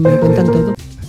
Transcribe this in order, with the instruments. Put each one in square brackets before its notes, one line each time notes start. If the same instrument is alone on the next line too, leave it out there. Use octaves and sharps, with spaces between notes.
[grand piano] A#2 C5
A#4
A4
A#2
A#4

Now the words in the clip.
me lo cuentan todo.